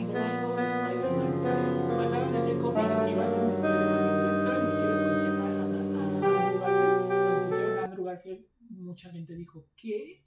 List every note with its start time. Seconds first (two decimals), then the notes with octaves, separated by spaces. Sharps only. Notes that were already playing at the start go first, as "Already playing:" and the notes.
Already playing: A#2 F3
0.14 B3
0.57 B3
1.00 F#2 C#3 F3 C4
1.45 B3
1.88 A#3
2.31 A#3
2.74 G2 D#3 F#3 A3
3.17 A#3
3.61 D#4
4.48 G2 D#3 F#3
6.20 B2 F#3 G4
6.65 G4
7.08 G4
7.52 A4